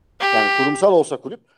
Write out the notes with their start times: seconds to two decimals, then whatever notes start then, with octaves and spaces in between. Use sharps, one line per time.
0.20 G4